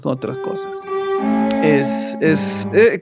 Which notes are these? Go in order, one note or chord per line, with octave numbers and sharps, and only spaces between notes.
G4
G4
A3 C#4
G#2 G3